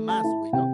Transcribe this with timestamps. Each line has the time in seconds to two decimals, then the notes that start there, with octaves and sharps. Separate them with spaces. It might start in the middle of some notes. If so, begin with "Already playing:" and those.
Already playing: A3
0.09 A5
0.24 E4
0.53 C3 G5